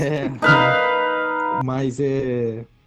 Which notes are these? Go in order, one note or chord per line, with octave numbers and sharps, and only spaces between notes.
D#4 B4 F5